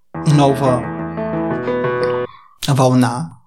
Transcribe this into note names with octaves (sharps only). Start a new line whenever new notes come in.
E2
E2
A3
E2
E2
E2
A3
E3
B2
B3
B2
B3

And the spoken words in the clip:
нова вълна